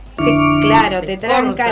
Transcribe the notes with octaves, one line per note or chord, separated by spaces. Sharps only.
F2 D3 E4 C#6 D6 F6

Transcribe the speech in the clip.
Te- claro, te, Te tranca corta.